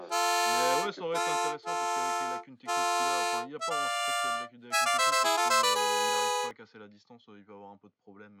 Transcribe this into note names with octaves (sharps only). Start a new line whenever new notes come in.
F4 A4
F4 A4
F4 A4
F4 A4
E5
D5 F5
E5 G#5
D5 F5
C5 E5
C5 E5
E4 G#4
F4 A4
C5 E5
B4 D5
G#4 B4